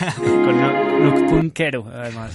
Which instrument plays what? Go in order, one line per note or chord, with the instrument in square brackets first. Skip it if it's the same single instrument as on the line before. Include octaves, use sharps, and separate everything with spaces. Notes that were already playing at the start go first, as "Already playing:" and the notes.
[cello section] C#3 G#3 B3 D#4 F4 G#4
C#3 G#3 D#4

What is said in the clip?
con look punkero, además.